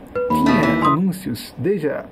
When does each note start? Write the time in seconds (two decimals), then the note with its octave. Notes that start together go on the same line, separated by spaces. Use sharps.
0.16 B4
0.30 D#2 B5
0.46 B2 A3
0.63 E3
0.82 C6 D#6